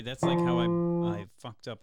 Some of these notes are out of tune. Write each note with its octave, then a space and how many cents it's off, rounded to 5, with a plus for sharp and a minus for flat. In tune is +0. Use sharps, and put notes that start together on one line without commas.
F3 -30